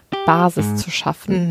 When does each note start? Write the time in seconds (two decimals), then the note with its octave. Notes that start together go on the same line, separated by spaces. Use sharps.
0.13 G4
0.59 G#2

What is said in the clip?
Basis zu schaffen.